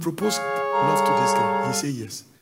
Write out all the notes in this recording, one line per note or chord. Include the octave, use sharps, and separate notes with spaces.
G#4 C#5 F5
G3 A4 F5 A#5